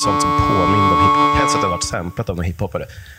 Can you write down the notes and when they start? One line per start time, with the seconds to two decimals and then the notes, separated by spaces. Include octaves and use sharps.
0.02 D3 C#6